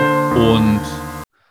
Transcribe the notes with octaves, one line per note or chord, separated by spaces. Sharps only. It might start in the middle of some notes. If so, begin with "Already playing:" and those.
Already playing: A#2 D3 C5
D#2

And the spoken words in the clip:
Und